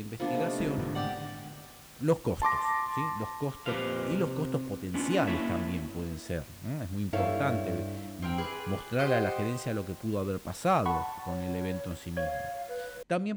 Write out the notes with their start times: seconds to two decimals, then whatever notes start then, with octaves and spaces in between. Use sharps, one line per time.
0.20 F3 A#3 B3 D4
0.34 C3 A3 D#4
0.60 G#3 C4
0.78 G#2 D3 D#3
0.95 G4 D5 F#5
2.42 A5 C6 D6 A#6
3.66 F2 A#2 G4 B4 C5 F5
4.13 C3
4.94 B3 C#4 D4 F4
5.27 A#3 E4 F#4 C#5 E5 A5
7.13 G2 E4 A4 C#5 F5
8.22 C4 A#4 G5
8.38 G#4 B4 D5
8.99 G4 C5 D#5 F#5
10.86 F#5 A5 B5 C#6
11.29 C#5
12.17 C#5 F5 G#6
12.68 B4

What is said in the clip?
investigación los costos, ¿sí? Los costos y los costos potenciales también pueden ser. Es muy importante mm, mostrarle a la gerencia lo que pudo haber pasado con el evento en sí mismo. También